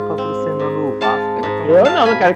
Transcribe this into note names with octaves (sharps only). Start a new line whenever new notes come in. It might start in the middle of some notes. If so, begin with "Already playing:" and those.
Already playing: G#2 F4
C4
G#2
G#3 F5 A5
G#2
G#2 F5 A5
G#5 B5